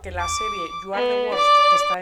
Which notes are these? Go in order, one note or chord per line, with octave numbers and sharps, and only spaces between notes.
D6
B3
D5 D6